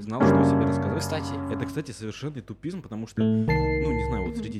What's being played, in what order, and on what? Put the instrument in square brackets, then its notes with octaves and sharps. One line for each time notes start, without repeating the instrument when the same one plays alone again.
[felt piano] F#2 C#3 G3 A#3 C#4 D4
[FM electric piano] A2 A3
[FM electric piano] C2 A5 C7 [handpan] D#3